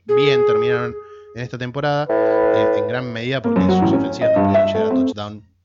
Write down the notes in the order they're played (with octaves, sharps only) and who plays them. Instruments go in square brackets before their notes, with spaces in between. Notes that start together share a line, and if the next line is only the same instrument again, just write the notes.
[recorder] G#4
[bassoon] A2 [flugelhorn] B4
[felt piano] A#3
F#2
F#3
A1
C#4
D#5
G2
E5
A3
C4